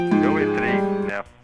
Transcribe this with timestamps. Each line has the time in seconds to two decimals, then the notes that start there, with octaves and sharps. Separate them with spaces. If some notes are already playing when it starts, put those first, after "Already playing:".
Already playing: F3 G5
0.11 G#2
0.40 G#3
0.68 G3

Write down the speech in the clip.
eu entrei, né,